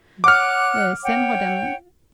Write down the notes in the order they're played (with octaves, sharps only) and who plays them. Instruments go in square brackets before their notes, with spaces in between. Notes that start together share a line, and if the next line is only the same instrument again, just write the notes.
[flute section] C#5 F#5 F#6 [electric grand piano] D6 F6
[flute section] C#5 F#5 G5